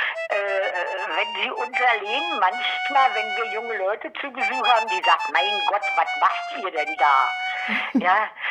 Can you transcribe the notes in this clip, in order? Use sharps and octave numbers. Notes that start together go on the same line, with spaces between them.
E5
D#5
E5
F#5
A5
A5
A5
A#5
A5
G5
G#5
G#5
F#5
G5
A5
G#5
A5
A5
A#5
A5
G#5
G5
F#5
F5
F#5
G5
F#5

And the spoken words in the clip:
äh, wenn sie unser Leben manchmal, wenn wir junge Leute zu Besuch haben, die sagt, mein Gott, was macht ihr denn da? ja,